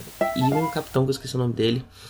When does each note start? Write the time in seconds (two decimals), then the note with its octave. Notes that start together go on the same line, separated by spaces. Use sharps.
0.21 E5 G5
0.41 A5
0.52 F5 A5
0.61 B5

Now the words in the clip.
e um capitão que eu esqueci o nome dele.